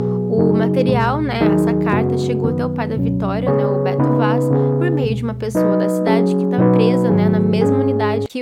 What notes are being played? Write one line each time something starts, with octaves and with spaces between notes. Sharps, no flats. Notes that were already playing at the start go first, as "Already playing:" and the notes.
Already playing: B2 F#3 B3 G#4
F#2 C#3 F#3 D#4 G#4
C#2 B2 G#3
D#2 D#3 F#3 D#4 G#4
F#2 C#3 G#3 B3 F#4
F#2 D#3 B3
C#2 B2 F#3 C#4
C#3 B3 G#4 C#5
C#3 B3 D#4 B4
C#3 B3 G#4
C#2 B2 G#3
F#3 D#4 B4 D#5
F#3 C#4 G#4
B2 F#3 D#4 F#4 B4
G#2 D#3 F#3 B3 G#4
G#2 G#3 C#4 G#4